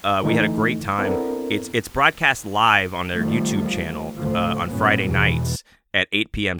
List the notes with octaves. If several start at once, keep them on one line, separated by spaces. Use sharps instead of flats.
D3 E3 A3 D#4
B3 C4 D4 E4 A4 A#4
D#3 F3 G3 A3
D2 A2 F3
G1 A#2 B3 C#4
G#1 E2 G#2 B2 E3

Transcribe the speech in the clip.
Uh, we had a great time. It's it's broadcast live on their YouTube channel uh, on Friday nights at 8 p.m.